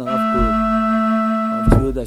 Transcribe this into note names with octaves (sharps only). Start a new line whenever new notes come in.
A3 E5